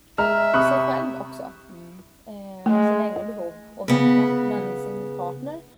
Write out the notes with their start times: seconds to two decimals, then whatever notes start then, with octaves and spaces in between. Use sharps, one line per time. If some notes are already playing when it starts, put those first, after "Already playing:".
0.18 G#3 E5 A#5 F6
0.54 C3 B5 C#6 D#6 F#6
2.66 G#3 A3
3.88 C#3 B3